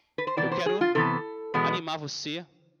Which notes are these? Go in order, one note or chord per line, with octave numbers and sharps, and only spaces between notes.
B4
C5
C3 E3 B3 D5
C5
G#4
F4
C3 E3 B3 A4
E2 B2 G#3 B3